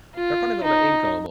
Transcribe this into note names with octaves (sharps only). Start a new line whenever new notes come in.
F4
D#4